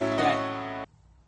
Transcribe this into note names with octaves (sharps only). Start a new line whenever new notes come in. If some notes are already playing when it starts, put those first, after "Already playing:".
Already playing: A2 F#3 C#4 E4 C#5 E5
E5
D#5 F#5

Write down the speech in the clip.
that